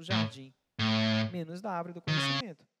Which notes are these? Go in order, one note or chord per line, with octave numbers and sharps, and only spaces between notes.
A2
A2
D#3
C#3